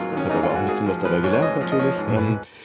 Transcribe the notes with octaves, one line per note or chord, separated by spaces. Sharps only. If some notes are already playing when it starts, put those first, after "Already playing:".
Already playing: G#2 D#3 F#3 F4
D#3
C#4
G#2 D#4
F4
G#2
F#4
G#2 G#4
F3
F3 B4
G#2 C#5
C#5
G#2 D#5
F3
D#5
F3 C#5
G#2
G#2 B4